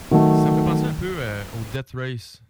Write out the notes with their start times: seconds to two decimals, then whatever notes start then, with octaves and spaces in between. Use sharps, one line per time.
0.11 D#3 F#3 A3